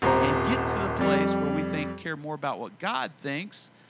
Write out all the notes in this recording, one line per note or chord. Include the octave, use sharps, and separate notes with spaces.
D#1 G#1 C5 A#5
F2 G3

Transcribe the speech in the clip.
and get to the place where we think care more about what God thinks